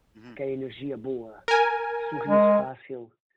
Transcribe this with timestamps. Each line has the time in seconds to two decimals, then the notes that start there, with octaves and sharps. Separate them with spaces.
1.48 A#4 G#5
2.28 G#3